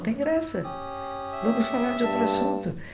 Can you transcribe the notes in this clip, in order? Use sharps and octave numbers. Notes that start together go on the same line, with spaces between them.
E6
C#4 G4 D#6
E5
G2 A5